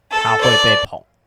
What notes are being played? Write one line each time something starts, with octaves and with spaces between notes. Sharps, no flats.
A4
D5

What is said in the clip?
它会被捧。